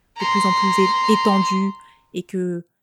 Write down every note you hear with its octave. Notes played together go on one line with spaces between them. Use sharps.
A#5 C6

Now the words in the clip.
de plus en plus étendu et que